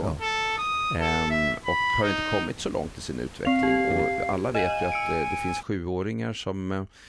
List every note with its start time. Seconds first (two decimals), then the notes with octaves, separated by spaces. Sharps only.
0.21 A4
0.58 D#6
1.00 A4
1.30 E5
1.65 B5
2.02 D#4
3.45 C4 F5 F7
3.63 G4
4.55 D#5 F5 G#5
4.92 E6 C#7 D7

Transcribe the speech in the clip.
Ja. Ehm, och har inte kommit så långt i sin utveckling. Och Mm. alla vet ju att eh, det finns sjuåringar som eh,